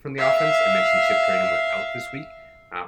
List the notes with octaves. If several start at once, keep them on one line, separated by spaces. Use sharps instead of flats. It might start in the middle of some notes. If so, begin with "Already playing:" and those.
E5 F5